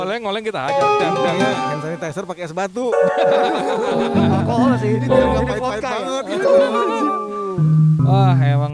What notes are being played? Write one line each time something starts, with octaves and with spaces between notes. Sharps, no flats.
C#4
G#4
G4
C5
A3
C4
D4
A#4 C#5 D5 F#5 G#5 A5
A#3 C#4
G2 A#2 D3 E4
B2 A5
C#2 B3 C4 C5 F#5 A5
C#5
D6
D#3
C3